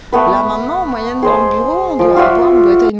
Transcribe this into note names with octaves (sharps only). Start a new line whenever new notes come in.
A3 B3 B4
G#4 C5 D#5
F3
F4 F#4 D5 E5